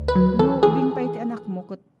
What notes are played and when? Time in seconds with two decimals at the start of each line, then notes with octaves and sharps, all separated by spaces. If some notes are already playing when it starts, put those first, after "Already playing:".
Already playing: D2
0.08 B4
0.15 F#3
0.39 E3 A4
0.63 E3 G#4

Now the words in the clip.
No ubing pa iti anak mo ket